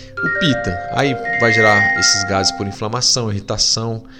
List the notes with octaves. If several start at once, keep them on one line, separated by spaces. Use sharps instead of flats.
G4 F6
A#6
D5 G6
F5
F5
F5
A#4
F5 A#6
C7
F5 A#6
C7
A#4 A#6
C7
A#6
G5
F5 F6
F5
G5
G5